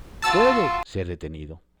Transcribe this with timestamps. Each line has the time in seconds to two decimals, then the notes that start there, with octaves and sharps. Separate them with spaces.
0.22 F4 F#4 A5 E6 A6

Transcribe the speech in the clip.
puede ser detenido.